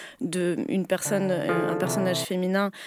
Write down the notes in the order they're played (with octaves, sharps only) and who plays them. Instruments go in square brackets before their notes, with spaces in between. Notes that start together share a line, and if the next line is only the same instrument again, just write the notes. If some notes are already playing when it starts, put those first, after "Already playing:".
[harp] D3
[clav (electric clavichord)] F3 [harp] G#4 A4
[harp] C3 E3 A4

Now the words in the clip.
de une personne euh, un personnage féminin